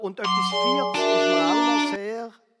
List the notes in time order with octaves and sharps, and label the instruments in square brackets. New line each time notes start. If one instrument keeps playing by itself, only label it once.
[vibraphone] F#3 D6 [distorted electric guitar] C6
[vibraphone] G#4 D5 G#5
[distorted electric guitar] D4 [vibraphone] F#4 A#4 E5
[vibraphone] A#5